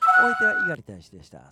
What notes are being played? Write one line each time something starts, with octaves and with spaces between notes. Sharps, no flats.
E6
F#5
F#6